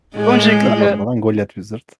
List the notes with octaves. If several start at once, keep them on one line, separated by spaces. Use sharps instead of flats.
A2 G#3 G#4